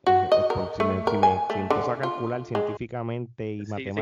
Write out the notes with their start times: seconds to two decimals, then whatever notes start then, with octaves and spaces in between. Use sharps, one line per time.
0.07 F#4
0.32 D#5
0.50 A#4
0.80 A3
1.07 A#4
1.23 G#5
1.50 A3
1.70 D3
2.03 F4
2.55 G#3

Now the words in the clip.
por, si, me, si, me, si empiezo a calcular científicamente y matemáticamente.